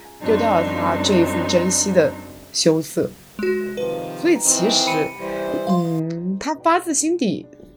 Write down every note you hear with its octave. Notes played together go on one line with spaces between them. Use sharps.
F#2 G#3 C4 D4 D#4
G#3 F#4
C3 D#3 F3 B4
D#3 E3 C4
B5 C#7 D#7
E3 G3 C5
F5 C6